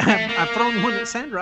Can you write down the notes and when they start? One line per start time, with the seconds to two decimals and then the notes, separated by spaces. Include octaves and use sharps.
0.09 A3
0.29 A#3